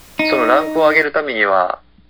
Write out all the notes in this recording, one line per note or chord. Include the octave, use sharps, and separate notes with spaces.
D#4